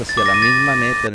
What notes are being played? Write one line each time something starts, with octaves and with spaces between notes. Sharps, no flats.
A6
D6
A#6
D#7
A6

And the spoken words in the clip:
hacia la misma meta en